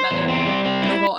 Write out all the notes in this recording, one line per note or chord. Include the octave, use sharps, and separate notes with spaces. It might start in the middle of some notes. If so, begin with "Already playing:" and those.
Already playing: C5
E2
C4
G3
C4
E4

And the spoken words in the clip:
met een nogal